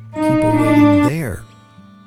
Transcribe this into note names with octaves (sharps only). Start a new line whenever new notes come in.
D#4
D4